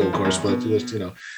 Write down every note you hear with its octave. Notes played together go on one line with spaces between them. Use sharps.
F3
E2
F#2
E2
B2